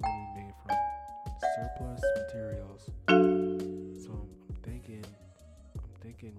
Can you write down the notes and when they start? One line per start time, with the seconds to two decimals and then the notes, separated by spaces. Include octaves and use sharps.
0.03 G5 A#5
0.69 D5 G#5
1.43 D5 E5 F#5
2.03 C#5
3.08 F#3 D4 F#4 A4 F5